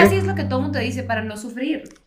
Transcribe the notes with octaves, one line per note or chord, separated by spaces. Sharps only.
G2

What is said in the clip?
casi es lo que todo mundo dice para no sufrir.